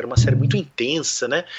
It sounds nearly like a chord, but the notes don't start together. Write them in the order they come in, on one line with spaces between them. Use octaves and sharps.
A#2 G#3 C#4 C#3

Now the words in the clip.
era uma série muito intensa, né?